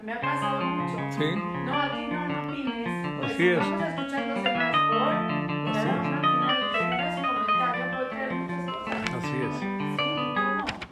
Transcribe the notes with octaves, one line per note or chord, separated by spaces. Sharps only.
C#3 C5
G#3
F3
C#3
C#3
G#3
F3
C#3
C#4 D5
A#3
F3
D3
C#4
A#3
F3
D3
C#4
A#3
G3
E3
C#4
A#3
G3
F5
E3
E5
D3 D#5
A3
F3
D3
D3
A3
F3
D3
F3 D#5
C#4
D5
G#3
E5
F3
F#5
F3 F5
C#4
D#5
G#3
D#5
F3
F3 D5
C4
A3
F3
F3
C4
A3
F3
D3
B3
G3
D3
D3 D5
B3
G3 G#4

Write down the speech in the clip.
me ha pasado mucho. Sí. No, aquí no, no opines. Así es. Vamos a escuchar los demás por cada uno al final, el que diga su comentario puede traer muchas cosas. Así es. Sí, ¿cómo?